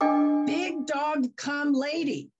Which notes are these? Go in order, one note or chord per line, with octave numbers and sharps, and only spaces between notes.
D4 D#5 G5 G#5 D6